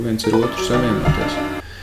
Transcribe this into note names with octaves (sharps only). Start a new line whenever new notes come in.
A#4
B4
F#2 D5
F#3
D#3 D5
F#3
F#2 F5
D4
D4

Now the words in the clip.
viens ar otru savienoties.